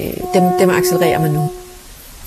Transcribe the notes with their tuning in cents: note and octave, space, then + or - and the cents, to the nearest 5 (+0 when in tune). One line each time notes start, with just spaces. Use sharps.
F#4 -35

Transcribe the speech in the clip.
dem, dem accelererer man nu.